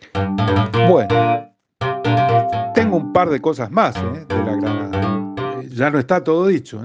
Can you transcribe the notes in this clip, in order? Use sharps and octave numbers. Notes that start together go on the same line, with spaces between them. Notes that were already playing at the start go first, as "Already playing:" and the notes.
G2
A2
G2
A2
A#2
A#2 D3
C3
A#2 D3
C3
A#2
A2
G2
F#2
G2
A2
G2
A2
C3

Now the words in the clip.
Bueno, tengo un par de cosas más ¿eh? de la granada. Eh, ya no está todo dicho.